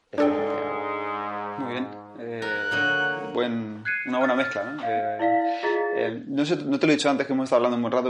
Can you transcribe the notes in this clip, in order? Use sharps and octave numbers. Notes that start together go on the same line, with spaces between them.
G#2 G#3 D4 A4 D5 G5
A#4 F#6
D3 F#3 A#3
F#6 G#6 C7 C#7 D#7
F6 A6
F5
E4 D5 F5 B6
F4 G#4 D#5 A#5 A6 B6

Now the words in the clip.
Eso es lo que hago. Muy bien. Eh, buen, una buena mezcla, ¿no? Eh, no, sé, no, te lo he dicho antes que hemos estado hablando un buen rato,